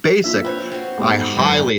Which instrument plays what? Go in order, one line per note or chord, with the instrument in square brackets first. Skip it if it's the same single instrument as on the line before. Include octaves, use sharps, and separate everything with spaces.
[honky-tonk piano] F3 D4 F4 [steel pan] A#3 E5
[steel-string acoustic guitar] C4 C#5 [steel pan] B4
[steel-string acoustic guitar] C4 F#4
[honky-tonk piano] G#2 B3 [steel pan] D#4 G4 A4
[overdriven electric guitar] F#2 [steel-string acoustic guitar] D#3 E3 [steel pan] G5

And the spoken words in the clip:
basic, I highly